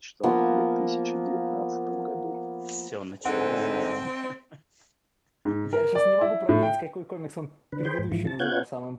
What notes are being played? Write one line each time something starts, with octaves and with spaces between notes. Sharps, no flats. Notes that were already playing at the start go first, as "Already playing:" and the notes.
F3 A#3 B3
G#2 D3 C4 D#4 F#5
G#2
A#4
D5
E4
A2
G5
D3 B4
G#4 B4 C5 G5
G#2
G#2 E3 F3
A5
B3 C#4 F4 F#5 G6 G#6